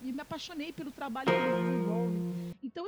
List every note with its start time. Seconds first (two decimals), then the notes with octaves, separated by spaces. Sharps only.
1.28 F3 A#4